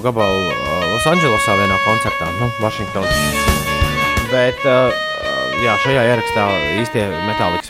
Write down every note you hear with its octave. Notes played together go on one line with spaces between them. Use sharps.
D#5
C#5
D#5
C#5
C#5
D#5
C#5
C#5
C#5
B4
C#5
D#5
D#5
C#5
B4
A#4
E4
D#4
D#4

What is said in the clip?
gabalu uh, Losandželosā vienā koncertā, nu, Vašingtonā. Bet uh, jā, šajā ierakstā īstie metālikas